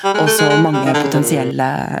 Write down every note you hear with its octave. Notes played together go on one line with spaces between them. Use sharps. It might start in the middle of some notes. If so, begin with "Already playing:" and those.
G3
G#3
A3
G#3
G#3
G3
D#3
D3
C#3
C3
A#2